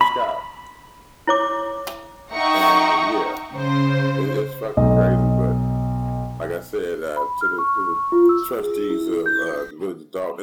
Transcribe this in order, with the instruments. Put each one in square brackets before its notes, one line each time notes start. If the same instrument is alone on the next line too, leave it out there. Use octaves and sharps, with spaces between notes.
[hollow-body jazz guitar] B5
[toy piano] E4 C#5 D6
[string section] D#4 E5 F#5 G5 A#5 C#6
C#3 C5
[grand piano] B1 D#5
[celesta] B5
F6
C#6
F4
E6
G#4
E4
G6